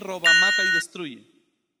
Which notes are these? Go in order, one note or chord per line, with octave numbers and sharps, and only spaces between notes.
F#6 A#6 F7